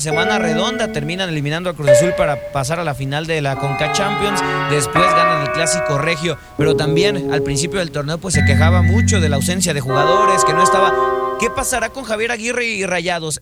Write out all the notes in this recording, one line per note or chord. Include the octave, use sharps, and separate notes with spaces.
A3 A4 E5 F#5
D5
C#3 G4 D#6 C7
D3 G#4
D3 F#3 C#4 F#4 A#5
E4 F#4 D#5 D6
C#3
F#2 C#3 F#3 A#3 B6
C3 F#4 G4 D#5 C6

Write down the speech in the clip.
semana redonda, terminan eliminando a Cruz Azul para pasar a la final de la Conca Champions, después ganan el clásico regio, pero también al principio del torneo pues se quejaba mucho de la ausencia de jugadores, que no estaba ¿Qué pasará con Javier Aguirre y Rayados?